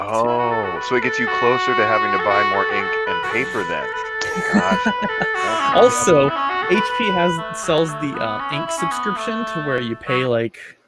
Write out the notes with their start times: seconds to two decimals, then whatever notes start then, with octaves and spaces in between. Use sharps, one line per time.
0.26 E4
0.38 F#4
0.51 A4
0.64 F#4
0.76 B4
1.02 A4
1.27 F#4
2.19 A4
2.30 F#4
2.54 A4
2.71 F#4
2.80 A4
3.06 B4
3.24 F#4
3.31 A4
3.57 B4
3.82 A4
3.93 B4
4.04 A4
4.33 A4
4.59 B4
4.84 B4
5.09 A4
5.35 F#4
5.48 E4
5.60 C#4
5.73 B3
6.29 E4
6.36 C#4
6.50 F#4
6.63 A4
6.74 B4
6.88 B4
7.38 A3
7.64 F#3
7.90 A3
8.06 A3
8.14 B3
8.40 C#4
8.52 E4
8.66 E4
8.78 C#4
8.91 B3
9.16 A3
10.08 F#3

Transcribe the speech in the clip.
Oh, so it gets you closer to having to buy more ink and paper then. Gotcha. Okay. Also, HP has sells the uh, ink subscription to where you pay like